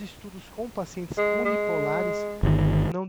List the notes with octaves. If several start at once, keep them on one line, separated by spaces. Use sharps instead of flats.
G#3
G#3
G1 D#3